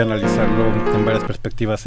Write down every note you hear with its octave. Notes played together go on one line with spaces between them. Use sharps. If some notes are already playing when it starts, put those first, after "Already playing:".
Already playing: C#5
G#2 F3 A#3
G#4